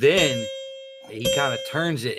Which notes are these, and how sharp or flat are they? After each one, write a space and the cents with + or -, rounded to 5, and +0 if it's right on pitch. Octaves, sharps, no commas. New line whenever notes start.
C5 +40
C5 +30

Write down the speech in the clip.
then he kind of turns it